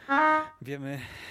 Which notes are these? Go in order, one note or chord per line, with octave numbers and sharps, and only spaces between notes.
C#4
D#4